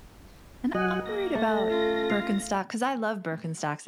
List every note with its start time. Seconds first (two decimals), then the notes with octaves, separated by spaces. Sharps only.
0.75 F#3 D#5 F#5 G#5
1.06 A#3 A#6
1.35 A3 A4
1.68 C#4 F4
2.10 F5